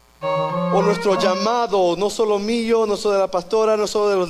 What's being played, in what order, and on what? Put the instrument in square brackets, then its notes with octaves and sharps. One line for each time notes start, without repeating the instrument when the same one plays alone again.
[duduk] D#3 [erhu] C#5
[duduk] D#3
[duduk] F3 [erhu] C#5
[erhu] A#4
[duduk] F#3 [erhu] C#5
[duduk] A#3
G#3